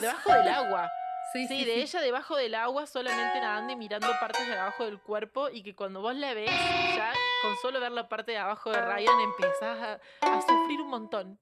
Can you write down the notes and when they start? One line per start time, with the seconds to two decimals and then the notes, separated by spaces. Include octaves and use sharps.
0.28 F5 F#5 E6 G6
3.08 F#4 C#5 G#5
4.02 F#4 E5 F5 D#6
4.34 B4 F#5 G5 A#5
6.47 F4 F#4
7.14 B4
8.74 A#3
9.07 B4 C#6
9.42 C#5
10.22 D4 F#4
10.48 E4 B5